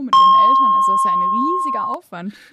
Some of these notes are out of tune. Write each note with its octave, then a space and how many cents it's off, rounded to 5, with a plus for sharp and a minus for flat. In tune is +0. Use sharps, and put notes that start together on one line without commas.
C6 +35